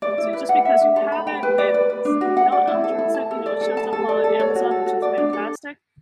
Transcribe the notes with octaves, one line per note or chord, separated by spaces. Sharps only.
D5
E4
B4
F#5
E5
D4
A4
B5
G5
B4
D5
B4
B4
D4
F#4
F#5
D5
E4
A4
E4
A5
A4
D5
A4
A5
A4
D5
A4
C#5
F#4
A4
F#4
D5
D4
A4